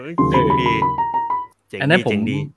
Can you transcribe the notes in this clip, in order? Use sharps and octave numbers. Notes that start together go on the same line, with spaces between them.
D#2 C#3 F#3 C6
B5
B5
B5
B5
A#5
A#5
B5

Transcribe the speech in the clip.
เจ๋งดีเจ๋งอันนั้ดีนผมเจ๋งดี